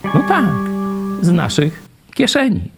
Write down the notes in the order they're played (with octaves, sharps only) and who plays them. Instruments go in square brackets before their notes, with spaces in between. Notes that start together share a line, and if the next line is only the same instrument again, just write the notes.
[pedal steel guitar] G3 D5 G#5 C#6